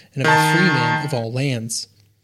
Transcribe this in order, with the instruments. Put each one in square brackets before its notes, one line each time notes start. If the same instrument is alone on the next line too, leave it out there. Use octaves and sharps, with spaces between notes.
[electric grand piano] D#3 A5